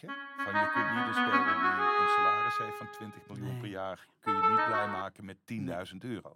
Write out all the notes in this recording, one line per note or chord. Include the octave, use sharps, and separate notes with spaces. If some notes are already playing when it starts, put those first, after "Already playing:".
C#4
C#4
D#4
C#4
B3
B3
C#4
E4
F#4
G#4
A4
A4
D#4
F#4